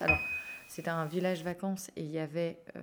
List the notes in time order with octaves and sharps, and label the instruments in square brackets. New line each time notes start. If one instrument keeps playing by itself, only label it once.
[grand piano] D#7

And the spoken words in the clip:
Alors, c'était un village vacances et il y avait